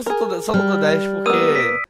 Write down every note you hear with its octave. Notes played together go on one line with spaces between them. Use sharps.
G#4 A#4
G3 F6
A#3 B3 D#6 E6 D#7
B6 D7